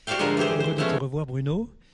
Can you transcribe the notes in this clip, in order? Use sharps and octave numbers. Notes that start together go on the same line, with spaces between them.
F#4 G4 C5 D5 F5 G5
D3 F3 G#3 F4 A#4
E3 G#3 G4 G#4 C5
C5
F3 G#3 A3 B3 C#4